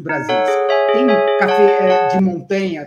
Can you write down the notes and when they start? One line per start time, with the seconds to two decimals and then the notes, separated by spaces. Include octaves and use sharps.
0.09 D#4
0.29 A4 C#5 F#5
0.48 G#4
0.69 C#5 E5 G#5
0.89 G#4
1.08 C#5 E5 G#5
1.28 G#4
1.48 C#5 F#5 A5
1.68 G#4
1.87 C#5 F#5 A5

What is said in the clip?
Brasis. Tem café eh, de montanha,